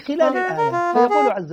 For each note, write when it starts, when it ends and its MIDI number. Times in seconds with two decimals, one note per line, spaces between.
0.21 0.30 60
0.34 0.50 66
0.57 0.68 70
0.72 0.91 65
0.94 1.05 59
1.10 1.27 68